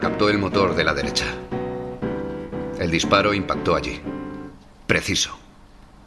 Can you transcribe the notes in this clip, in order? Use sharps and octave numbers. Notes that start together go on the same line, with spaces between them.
C2 A#2 F#3 A#3 D#4
C2 A#2 F#3 A#3 D#4
C#2 B2 F#3 B3
C#2 B2 F#3 B3
D2 C3 E3 G3 B3
D2 C3 E3 G3 B3
D2 D3 F#3 A3 C4
D2 D3 F#3 A3 C4
F#2 D3 G3 C4